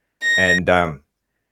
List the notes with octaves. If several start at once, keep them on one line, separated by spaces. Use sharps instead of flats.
A#6